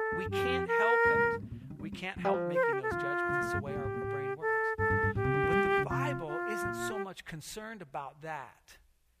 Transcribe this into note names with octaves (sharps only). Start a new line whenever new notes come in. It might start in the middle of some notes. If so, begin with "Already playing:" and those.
Already playing: A4
F2
G2
G4
F2
A#4
F2
G2
F2
G2
A2
A#2
C3
D#3
G3
F3
F3
G3
F3
C5
A#4
G4
A4
D#3 F4
D3
A2
G2
A2 G4
A#2
A2
A#2
A2
A4
G2 A4
G2
G2
A2 G4
C3
D3
D#3
G3
F3
D3
C3 F4
F4
A#2
G4